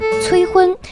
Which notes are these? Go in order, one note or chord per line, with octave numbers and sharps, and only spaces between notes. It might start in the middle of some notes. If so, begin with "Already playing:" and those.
Already playing: A4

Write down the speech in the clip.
催婚